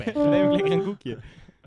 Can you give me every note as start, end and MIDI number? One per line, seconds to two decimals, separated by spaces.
0.16 0.58 62
0.60 0.80 67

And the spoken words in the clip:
pech. dan neem ik lekker een koekje.